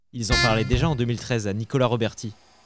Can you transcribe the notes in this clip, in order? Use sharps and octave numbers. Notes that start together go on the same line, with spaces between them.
C3 F4
B2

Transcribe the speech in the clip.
Ils en parlaient déjà en 2013 à Nicolas Roberti.